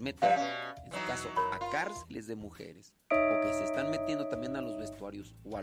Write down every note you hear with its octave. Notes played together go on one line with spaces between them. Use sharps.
F3 G3 B4 D5 E5 F5
B2 C#4
E3 F#3 D#4
A#4 C#5 B5
F4
D#4 C#5 D#5 E5 D#6 D7